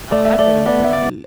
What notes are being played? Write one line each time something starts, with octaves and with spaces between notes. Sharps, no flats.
A3 D5
E5
A3 D5
B3 D5
E5
D5